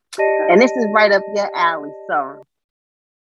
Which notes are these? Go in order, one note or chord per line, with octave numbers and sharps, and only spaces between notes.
G4 D5 D#5 A5 A#6 D#7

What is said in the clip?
And this is right up your alley. So,